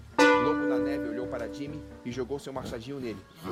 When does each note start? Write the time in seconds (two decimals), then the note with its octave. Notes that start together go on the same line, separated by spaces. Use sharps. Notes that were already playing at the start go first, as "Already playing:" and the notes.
0.18 D4 B4